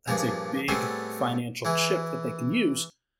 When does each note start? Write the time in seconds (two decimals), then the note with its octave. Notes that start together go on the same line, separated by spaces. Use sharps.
0.08 G2 A#2 F3 G#4
0.68 A2 G3 A3 B3 C4 G#4
1.65 E3 E4 G#4